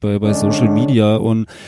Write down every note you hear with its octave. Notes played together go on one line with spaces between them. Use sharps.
D3 G#3 C#4 D4